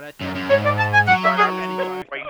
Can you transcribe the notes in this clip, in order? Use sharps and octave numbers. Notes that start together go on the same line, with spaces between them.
F#2
F#2
G#2 C#5
D5
A5
G#5
F#3 F#5
E5
G#4